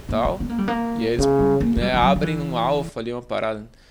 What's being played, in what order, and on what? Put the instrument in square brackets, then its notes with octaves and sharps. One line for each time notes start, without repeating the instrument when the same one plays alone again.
[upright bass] A#3
B3
B3
A#3
G3
A#3
[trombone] C#3 [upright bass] B3
[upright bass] G3
A#3
A#3
G3
E3
F#3
F#3
E3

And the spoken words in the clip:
tal. E aí eles né, abrem num alfa ali uma parada.